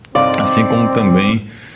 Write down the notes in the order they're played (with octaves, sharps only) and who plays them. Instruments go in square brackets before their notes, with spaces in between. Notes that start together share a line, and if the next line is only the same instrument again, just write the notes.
[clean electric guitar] C2 G2 D#4 [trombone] C4 [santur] D5 [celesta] F5 C6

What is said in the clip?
assim como também